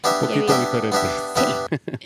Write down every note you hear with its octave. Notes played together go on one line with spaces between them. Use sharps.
B3 D4 G4 E5
B3 D4 G4 E5
B3 D4 G4 E5
B3 D4 G4 E5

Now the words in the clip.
Un poquito diferente. Sí.